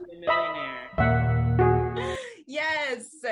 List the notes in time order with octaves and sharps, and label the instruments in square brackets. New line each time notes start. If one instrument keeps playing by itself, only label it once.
[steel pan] D#5 E5 B5
[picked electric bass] D#2 A#2 A#3 [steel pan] E5 F#5
[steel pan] F#4 G#4